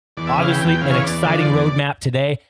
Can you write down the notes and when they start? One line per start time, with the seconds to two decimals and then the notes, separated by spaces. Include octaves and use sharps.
0.17 E2 D5
0.27 E5
0.38 C#3 E3 F5
0.50 G5
0.60 E2 G5
0.81 C#3 E3 F5
0.92 C#5
1.03 E2 D5
1.24 D3 F3
1.46 E2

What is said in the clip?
Obviously, an exciting roadmap today.